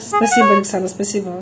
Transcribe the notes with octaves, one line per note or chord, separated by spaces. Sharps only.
G#4
G#5
F#5
C#5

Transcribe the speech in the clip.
Спасибо, Александр, спасибо.